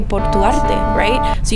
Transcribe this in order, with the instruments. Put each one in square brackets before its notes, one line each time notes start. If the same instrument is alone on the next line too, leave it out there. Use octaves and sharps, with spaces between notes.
[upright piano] A3 [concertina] D4
[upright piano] A3
A3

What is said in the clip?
por tu arte, Sí. right? So